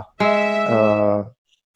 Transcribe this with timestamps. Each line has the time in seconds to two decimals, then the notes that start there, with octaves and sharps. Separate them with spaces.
0.20 G#3 E5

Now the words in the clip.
uh,